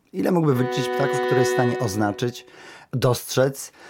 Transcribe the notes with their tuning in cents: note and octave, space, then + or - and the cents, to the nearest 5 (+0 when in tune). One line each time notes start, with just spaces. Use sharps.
B3 +10 F#4 +0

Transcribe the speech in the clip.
Ile mógłby wyliczyć ptaków, które jest w stanie oznaczyć, dostrzec,